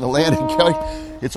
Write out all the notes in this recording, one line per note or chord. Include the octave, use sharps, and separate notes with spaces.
D#4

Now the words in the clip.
the land. And Kelly, it's